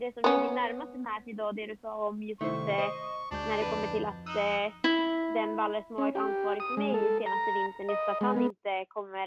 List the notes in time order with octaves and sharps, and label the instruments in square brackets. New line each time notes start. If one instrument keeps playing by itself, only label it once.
[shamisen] B3 C#4
[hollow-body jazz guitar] C2 A3 [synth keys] D#3 E4 C5 [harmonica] C#6
[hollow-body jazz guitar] C5 [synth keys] D#5
[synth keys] D2 G#3 G6 [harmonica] D4
[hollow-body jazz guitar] F2 B4
[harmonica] D#4 [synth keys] D#6 E6 F#6
[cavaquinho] E4
[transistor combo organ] C#4
G4
D#6
G#3
A4
A#5
D#5
G#3
B3